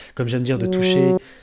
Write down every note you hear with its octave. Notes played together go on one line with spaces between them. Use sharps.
F#3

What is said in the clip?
Comme j'aime dire, de toucher,